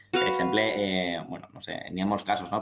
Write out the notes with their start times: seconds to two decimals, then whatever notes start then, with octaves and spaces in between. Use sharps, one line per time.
0.13 F#4 B4 F5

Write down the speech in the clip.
Per exemple, eh, bueno, no sé, n'hi ha molts casos, no?